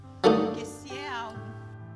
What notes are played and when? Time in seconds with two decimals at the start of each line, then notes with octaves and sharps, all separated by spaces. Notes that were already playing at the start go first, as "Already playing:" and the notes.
0.24 F#3 A3 A#3 D4 D#4